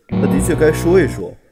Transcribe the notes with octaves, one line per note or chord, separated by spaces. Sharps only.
A2 F#3
B1